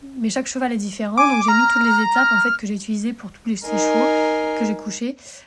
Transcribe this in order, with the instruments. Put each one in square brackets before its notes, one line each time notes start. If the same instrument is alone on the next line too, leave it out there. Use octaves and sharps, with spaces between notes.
[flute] G#5 [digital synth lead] D6
[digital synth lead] A#5 [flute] F6
[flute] F6
[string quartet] D#4 A#4 G#5 C6